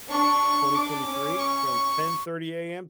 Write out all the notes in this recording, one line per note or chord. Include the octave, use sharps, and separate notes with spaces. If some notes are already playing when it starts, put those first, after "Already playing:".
D4 C#6
D4 D6
C#4
C#6